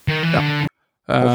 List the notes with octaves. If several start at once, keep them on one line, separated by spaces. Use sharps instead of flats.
D#3
E3
D3